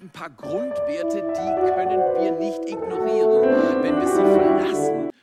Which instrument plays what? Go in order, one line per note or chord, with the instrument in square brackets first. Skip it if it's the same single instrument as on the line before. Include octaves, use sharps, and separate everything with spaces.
[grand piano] D5
D5
[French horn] E4
[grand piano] E5
F#5
E5
[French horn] F#4 [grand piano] D5
[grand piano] F#5
F#5
[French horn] F#4 [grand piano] D5
[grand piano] C5
B4
[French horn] E4
[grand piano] A4
A4
F#4
[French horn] A3
[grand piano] B3
C4
D4
E4
D4
F#4
G4
[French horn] G3 [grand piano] E4
[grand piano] E4
F#4
E4
[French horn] D3